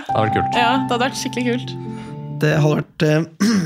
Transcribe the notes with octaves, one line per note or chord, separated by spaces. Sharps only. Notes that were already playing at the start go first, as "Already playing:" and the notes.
C3 G5
G3 G5
C3 A5
G3
A3
C3
C3
F3
A3
D3
D3
F3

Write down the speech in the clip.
Det hadde vært kult. Ja, Det hadde vært skikkelig kult. Det hadde vært uh...